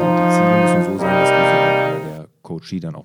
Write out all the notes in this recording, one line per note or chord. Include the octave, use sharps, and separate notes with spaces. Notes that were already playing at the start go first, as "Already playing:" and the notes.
Already playing: F3 D#4
C3 G3 A#3 D#4